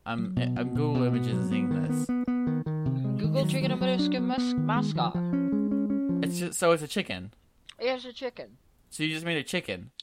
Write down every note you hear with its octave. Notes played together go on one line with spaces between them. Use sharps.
F#3
B2
B2
B2
B2
B3
F#3
B3
D#3
B3
B3
B3
D#3
D#3
C3
G#3
D#3
F#3
F#3
F#3
D4
B3
B3
D#3
G#3
F3
F3
C#4
G#3
C#4
C#4
F3